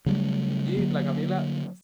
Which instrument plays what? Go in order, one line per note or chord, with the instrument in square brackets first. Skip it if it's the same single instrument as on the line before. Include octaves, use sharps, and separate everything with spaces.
[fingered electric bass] C#3 F#3 G3 A3
D3 F#3 A#3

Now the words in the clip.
y la Camila